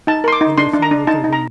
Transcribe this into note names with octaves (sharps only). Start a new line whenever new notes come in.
D#4 A5
A#4 C6
D6
D#4
D4 C6
D4
A#5
D4
D#4 A5
D#4
A#5